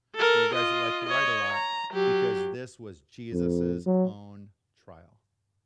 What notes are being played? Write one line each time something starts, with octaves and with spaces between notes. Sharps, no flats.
A4 A#4
F4 D#5
C#5 D#5
A#5
F#3 G4
F2
F#3